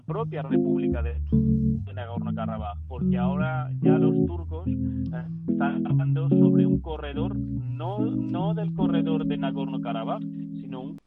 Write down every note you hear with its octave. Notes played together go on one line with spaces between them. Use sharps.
D#3
G#3 C4 F4
D2
C#3 F#3 A3
G2
E3 A3
D#2
C#3 F#3
C3
E3 A3 C#4 F#4
E2
B2 G#3 C4
E3
G#3 B3 E4
C#3
F#3 A3 C#4 F#4
C2
B2 G#3 C#4
B2
G#3 C4 D#4
E3
G#3 C#4